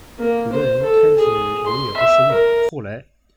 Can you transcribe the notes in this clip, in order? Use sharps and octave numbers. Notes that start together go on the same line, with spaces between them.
A#3
C5
A4
G#4
C6
E5
A#4